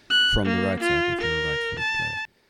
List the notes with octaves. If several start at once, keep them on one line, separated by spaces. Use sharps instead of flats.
F#6
A#3
F4
A#4
A5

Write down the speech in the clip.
from the right side if you're a right-footed player?